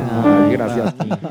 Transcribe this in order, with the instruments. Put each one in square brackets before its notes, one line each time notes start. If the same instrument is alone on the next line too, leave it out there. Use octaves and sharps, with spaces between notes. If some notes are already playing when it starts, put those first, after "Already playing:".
[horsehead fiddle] D4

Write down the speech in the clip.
Ay, gracias.